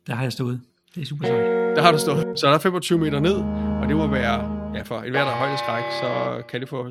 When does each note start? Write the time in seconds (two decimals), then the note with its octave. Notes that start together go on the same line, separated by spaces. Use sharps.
1.24 F#3 A#3 A#4
2.94 D#2 G#3
5.16 D5 G#5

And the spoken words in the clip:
Der har jeg stået. Det er super sejt. Der har du stået. Så der er 25 meter ned, og det må være, ja, for en hver der er højdeskræk, så kan det få